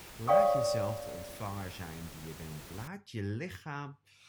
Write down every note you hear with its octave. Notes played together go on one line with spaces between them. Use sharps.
C#5 D5 F5 G5 C#6 D#6